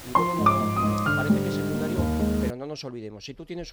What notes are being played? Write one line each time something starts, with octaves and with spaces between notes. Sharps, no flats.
F3 C6
G#2
D6
G#2
D#6
G#2
D3 F6
G3
D3
A#3
D#2
G#3